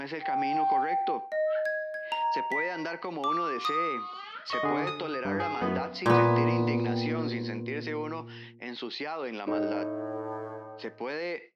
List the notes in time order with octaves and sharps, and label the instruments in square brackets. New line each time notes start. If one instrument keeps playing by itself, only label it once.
[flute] G5
[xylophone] D#5
G#6
G#6
A#5
B6
D6
D#6
[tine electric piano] D#5 C#6
D3 G#4
D#6
G2
G#4
F#2 B3
[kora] A#2 B3
[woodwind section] A2 [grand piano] D#4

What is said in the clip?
es el camino correcto. Se puede andar como uno desee. Se puede tolerar la maldad sin sentir indignación, sin sentirse uno ensuciado en la maldad. Se puede